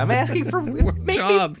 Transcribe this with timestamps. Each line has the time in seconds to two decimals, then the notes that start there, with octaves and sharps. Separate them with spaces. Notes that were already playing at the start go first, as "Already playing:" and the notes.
Already playing: A#2
0.80 E2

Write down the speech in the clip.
I'm asking for make jobs.